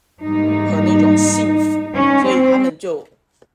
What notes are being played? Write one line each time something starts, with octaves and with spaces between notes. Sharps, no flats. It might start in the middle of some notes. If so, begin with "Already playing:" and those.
G#2 E3 G3 A#3 D#4
C#4
C4